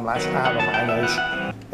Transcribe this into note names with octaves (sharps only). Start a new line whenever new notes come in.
D#3 F#3 B3
D#3 F#3 B3 F#5
A5
E3 B3 G5
E5
E3 B3 F#5
F#5
E3 G3 C4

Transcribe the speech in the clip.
állománya is